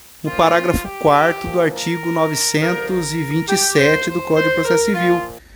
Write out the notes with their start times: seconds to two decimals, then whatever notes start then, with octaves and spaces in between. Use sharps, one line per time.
0.25 A#2 F3 F4
0.84 G4
1.42 A#2 F3
1.72 A#4
2.60 G2 D3 F3 A#4
2.89 A#4
3.48 G4
3.77 G2 F3 C5
4.07 C5
4.36 C5
4.65 A#4
4.95 A#2 F3 F4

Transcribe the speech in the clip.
o parágrafo 4 do artigo 927 do Código de Processo Civil,